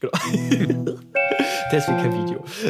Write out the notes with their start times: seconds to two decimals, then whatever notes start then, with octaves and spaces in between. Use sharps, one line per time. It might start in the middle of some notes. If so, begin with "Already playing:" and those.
0.25 B2 E3
1.15 C#5 F5 G5 C#7 E7
1.88 F3